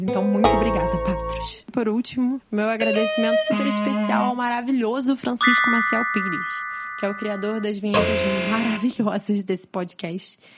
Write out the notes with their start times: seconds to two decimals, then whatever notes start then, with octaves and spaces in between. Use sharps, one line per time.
0.08 B3 C5
0.44 A1 E4 G#4 A4 A#5 C#6
2.81 C#5
2.96 D#5
3.53 G#3
5.41 D6 D#6 F#6 A6 B6 C7
7.94 F2 G#3 C4 D#4 E4 C#5